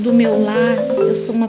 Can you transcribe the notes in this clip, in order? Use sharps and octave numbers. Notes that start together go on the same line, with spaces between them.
E3 C5
D5
A3 C4 C5
E3 B4
C5
A3 C4 D5
C5
G4
E3 A4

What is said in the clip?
do meu lar, eu sou uma